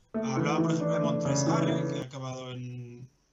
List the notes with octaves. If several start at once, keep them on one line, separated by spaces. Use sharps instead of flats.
A3
E3
E3
D4
A3
C#3
E3
E3